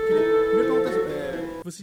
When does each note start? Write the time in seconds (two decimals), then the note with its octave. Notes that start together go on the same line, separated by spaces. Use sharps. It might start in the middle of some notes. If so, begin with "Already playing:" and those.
Already playing: A4
0.11 D#4
0.17 E3 E4
0.62 F3 F4
0.86 F#3 F#4
1.09 F3 F4
1.33 E3 E4